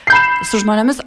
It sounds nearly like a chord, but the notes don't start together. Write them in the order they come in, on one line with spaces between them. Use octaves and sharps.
C7 G6 B5 E7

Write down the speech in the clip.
su žmonėmis,